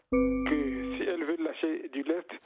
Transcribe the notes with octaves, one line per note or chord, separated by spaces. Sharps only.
G1 C4 B4 D6 C#7 D7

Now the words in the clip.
que si elle veut lâcher du lest,